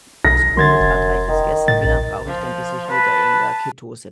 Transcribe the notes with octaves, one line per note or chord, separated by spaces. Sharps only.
B1 A#6
F#2 D3 C6 G#6 A6
F1
D#3
A2 A6
A#1 D#3
F3
B4 A5